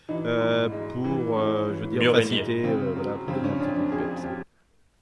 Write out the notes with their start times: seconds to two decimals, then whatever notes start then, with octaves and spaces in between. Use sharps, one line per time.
0.09 E3 D#4
0.41 G#2
0.72 G#3
1.04 E3
1.36 G#3 C#4
1.69 E3
2.00 G#2
2.32 G#3
2.64 C#3 C4
2.96 F#3
3.28 C#3 C4
3.44 C#4
3.59 F2 D4
3.75 D4
3.92 F2 G#4
4.23 G4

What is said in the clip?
euh, pour, euh, je veux dire, faciliter, euh, voilà, pour donner un petit coup de peps. hein.